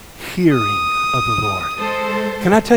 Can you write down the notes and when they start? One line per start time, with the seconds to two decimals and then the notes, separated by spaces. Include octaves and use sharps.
0.54 D#6
1.77 G#3 A4 C5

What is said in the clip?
hearing of the Lord. Can I tell